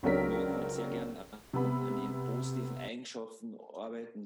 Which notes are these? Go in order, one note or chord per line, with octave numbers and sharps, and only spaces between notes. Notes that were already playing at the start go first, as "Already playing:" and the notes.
C#2 F#3 C4 D4 A#4 B6
C3 B3 B5